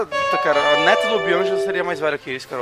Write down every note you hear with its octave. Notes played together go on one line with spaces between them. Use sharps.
C#5 D5
F#5
D5 A5
B4
E5
G4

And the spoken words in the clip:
puta, cara, a neta do Obi-Wan já seria mais velha que isso, cara.